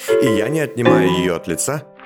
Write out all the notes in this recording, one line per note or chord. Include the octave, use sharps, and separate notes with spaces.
F4 G4 A4 C#5
E4
E3 C4 D4 E4 F#4 C5
F#4 B5